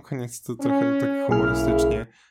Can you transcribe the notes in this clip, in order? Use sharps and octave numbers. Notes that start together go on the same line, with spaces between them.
C#4
B1 C#3 A#3 E4 G#4 F6